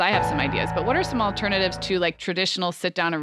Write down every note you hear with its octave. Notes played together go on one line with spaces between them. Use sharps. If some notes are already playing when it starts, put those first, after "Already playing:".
A1 E2 B4 G#5 A5